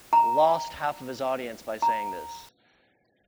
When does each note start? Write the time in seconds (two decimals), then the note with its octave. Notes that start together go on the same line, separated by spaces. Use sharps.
0.13 A#5
1.82 A#5